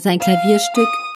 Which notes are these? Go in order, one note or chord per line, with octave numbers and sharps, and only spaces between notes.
F5
D#6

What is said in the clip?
sein Klavierstück